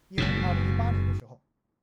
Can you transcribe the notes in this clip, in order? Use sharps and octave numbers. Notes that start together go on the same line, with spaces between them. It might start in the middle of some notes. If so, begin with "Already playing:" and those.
F#1 G#2 B2